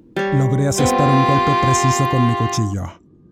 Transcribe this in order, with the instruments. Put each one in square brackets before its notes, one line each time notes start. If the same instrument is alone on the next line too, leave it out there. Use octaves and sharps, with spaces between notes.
[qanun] G3 C#5
[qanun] B3 C4 G5 [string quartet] F4 G4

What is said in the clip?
logré asestar un golpe preciso con mi cuchillo,